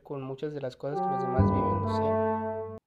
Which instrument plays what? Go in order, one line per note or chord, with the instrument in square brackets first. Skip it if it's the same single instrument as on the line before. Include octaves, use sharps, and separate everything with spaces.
[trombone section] F#3 G4
[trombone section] G#1 A#3 B4 [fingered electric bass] G2
[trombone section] A3